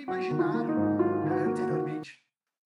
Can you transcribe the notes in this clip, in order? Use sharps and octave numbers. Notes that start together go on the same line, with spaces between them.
F#3 F#4
D#3
F4
A#3
D#4
G#2
F#3 F4
D#3
F#4
A#3
F#4
D#3